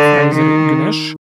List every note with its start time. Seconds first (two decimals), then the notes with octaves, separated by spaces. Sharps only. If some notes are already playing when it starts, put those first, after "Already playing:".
Already playing: D3
0.34 D#3